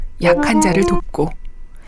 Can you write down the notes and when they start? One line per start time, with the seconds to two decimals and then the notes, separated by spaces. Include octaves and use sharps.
0.24 F3
0.37 D4
0.53 D#4
0.67 E3
0.80 F4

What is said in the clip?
약한 자를 돕고